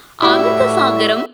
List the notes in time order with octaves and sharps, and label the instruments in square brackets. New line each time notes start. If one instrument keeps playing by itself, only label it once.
[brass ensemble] A2 [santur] G3 F#4 [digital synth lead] E4 [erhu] E5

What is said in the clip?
அமிர்தசாகரம்